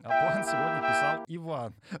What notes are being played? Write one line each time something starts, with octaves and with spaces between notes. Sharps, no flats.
A#3 E4 G4 E5 G5
E5 G5
E5 G5